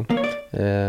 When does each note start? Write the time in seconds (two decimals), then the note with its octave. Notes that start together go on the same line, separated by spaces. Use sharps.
0.10 A#3
0.17 C#5
0.24 D5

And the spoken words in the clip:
Eh,